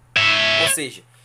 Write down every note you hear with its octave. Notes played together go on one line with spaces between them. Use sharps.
C#5 E5